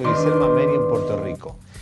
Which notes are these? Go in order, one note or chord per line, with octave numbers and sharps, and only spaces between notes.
E1 D#3 B3 D4 D5 C6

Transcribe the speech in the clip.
Grisel Mameri en Puerto Rico.